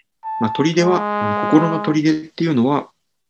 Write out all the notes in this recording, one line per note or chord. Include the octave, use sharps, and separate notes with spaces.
A5
G#3